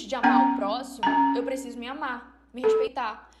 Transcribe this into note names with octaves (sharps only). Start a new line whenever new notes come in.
B3 C#4 G5 A#5
C#4 A#5
A4